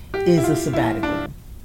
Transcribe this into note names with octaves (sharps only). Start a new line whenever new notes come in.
G4
E4
F4
E4
D4